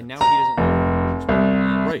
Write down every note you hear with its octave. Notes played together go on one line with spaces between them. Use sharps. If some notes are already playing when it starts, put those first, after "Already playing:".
A#5
F1
C2